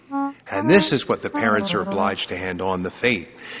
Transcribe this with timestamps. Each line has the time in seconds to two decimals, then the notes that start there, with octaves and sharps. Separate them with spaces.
0.11 C#4
0.54 D4
0.63 D#4
1.34 D4
1.42 A#3
1.51 A3
1.60 G3
1.69 F3
1.77 F#3
1.86 G3
1.95 G#3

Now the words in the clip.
And this is what the parents are obliged to hand on the faith.